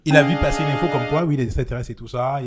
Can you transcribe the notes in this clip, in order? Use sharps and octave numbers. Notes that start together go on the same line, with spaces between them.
C#4 D4 G#4 D#5 F5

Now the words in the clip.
Il a vu passer une info comme quoi, oui, les extraterrestres et tout ça, il